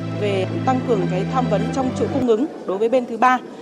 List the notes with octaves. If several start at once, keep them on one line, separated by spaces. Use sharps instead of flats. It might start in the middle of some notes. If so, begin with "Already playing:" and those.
Already playing: A2 E3 C4 E5
E2 E3 C4 G5
E5
G2 D3 G3 E4 D5